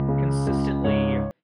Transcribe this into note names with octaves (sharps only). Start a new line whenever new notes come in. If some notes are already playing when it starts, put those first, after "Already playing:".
Already playing: C#2
C#3
C#2
G#2 C#5